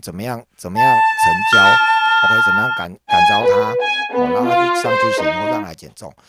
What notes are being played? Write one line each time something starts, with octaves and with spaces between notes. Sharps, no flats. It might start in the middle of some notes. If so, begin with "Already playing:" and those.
A5
F6
G#5
B4
G#5
B3
F4
C5
D#4